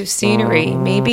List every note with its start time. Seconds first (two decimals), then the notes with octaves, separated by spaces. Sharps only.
0.22 A#2
0.63 C3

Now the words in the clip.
of scenery. Maybe